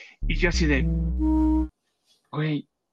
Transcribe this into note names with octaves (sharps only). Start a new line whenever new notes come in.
D1
B1
E3
D#4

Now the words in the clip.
Y yo así de, güey,